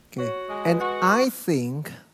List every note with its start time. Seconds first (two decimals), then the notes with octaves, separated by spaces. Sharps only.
0.19 F#4 C#5
0.50 G#3
0.66 B4
0.81 F#4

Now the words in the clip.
Okay. And I think